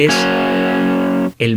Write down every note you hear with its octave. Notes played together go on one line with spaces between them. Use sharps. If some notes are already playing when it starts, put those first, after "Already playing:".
F#3 A#3 C#4